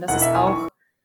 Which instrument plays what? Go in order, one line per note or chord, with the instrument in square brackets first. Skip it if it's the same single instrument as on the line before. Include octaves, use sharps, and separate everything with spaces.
[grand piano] E1 E2 E3 F#5
E5
G#5
E3 C#6